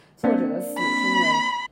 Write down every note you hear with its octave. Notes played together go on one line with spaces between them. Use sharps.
A#3 C4 D4
B5